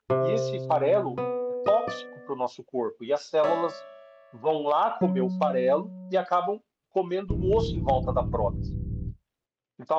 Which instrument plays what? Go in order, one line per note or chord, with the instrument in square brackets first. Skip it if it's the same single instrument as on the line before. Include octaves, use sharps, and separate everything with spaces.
[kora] C3
B3
D#5
D5
[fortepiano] C#5 D5 E5
[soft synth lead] F#3
[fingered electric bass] D1 A#1 G2 E3